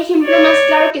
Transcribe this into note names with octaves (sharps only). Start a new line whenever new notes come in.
C#5 D5